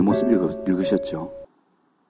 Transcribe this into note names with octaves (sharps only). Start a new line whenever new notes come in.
A3 F#4 G4 C#5 E5
C#5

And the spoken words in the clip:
모습 읽으, 읽으셨죠?